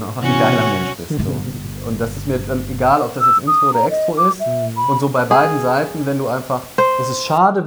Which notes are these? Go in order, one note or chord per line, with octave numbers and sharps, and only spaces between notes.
E2 C3 C#4 F#4
G1 D3
E6
D#6
A#5
D#5
D6
E5
B5
G#4
C5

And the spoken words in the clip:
du einfach ein geiler Mensch bist. So. Und das ist mir dann egal, ob das jetzt Intro oder Extro ist. Mhm. Und so bei beiden Seiten, wenn du einfach, es ist schade,